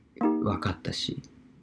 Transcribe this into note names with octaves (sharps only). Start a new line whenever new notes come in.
A#3 D#4 G4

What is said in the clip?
分かったし、